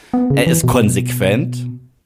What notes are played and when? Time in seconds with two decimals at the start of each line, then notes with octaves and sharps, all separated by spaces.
0.14 B3
0.30 C#3
0.47 E3
0.64 B2